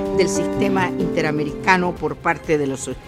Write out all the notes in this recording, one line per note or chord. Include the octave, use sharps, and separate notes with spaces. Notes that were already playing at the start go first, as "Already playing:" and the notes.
Already playing: G3 D4
G3
D4
C3
C3
A3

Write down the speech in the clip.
del sistema interamericano por parte de los